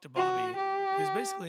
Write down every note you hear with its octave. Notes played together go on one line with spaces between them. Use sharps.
F#4
G4